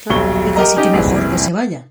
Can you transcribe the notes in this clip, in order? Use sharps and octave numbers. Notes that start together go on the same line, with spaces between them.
D#1 B1 F#3 C#6 G7
G4 A#4 D#5 A#5
C#4 D#4 G4 D#5
F#1 C2 E3